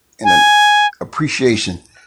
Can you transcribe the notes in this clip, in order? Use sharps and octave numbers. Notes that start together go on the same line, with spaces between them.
G#5